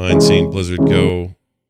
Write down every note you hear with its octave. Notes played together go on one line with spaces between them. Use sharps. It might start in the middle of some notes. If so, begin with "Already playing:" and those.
C3 E3 G#3 C#4 E4
C3 E3 G#3 C#4 E4